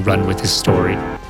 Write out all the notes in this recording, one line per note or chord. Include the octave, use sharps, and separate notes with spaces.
D2 C3 E3 A3 C4
D2 C3 E3 A3 C4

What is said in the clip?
run with his story.